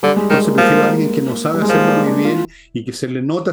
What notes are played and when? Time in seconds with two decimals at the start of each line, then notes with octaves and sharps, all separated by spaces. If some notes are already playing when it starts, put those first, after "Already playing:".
0.03 D3 G3
0.16 G#3
0.30 D#3 G#3
0.44 A#3
0.58 F3 A#3
1.54 G3
1.62 G#3
1.69 F3 A#3
1.87 D4
2.06 D4
2.25 F4